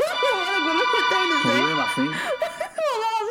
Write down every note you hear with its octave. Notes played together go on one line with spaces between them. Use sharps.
B5 D6 F#6